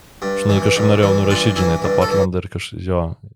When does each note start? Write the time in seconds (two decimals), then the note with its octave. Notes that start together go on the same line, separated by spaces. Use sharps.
0.22 G2
0.49 E3
0.76 G2
1.03 E3
1.30 G2 F4
1.56 E3 E4
1.84 G2
2.02 A4
2.11 E3